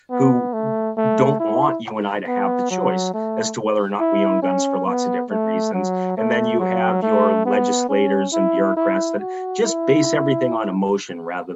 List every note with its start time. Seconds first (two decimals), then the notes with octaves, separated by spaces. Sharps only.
0.11 B3
0.53 A3
0.97 A3
1.40 E4
2.27 B3
2.71 F#3
3.14 A3
4.00 E4
4.43 C#4
4.86 B3
5.30 A3
5.74 F#3
6.17 A3
6.59 F#3
7.02 A3
7.46 B3
7.89 C#4
8.33 E4
8.77 E4
9.19 F#4
9.63 E4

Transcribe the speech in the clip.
who don't want you and I to have the choice as to whether or not we own guns for lots of different reasons. And then you have your legislators and bureaucrats that just base everything on emotion rather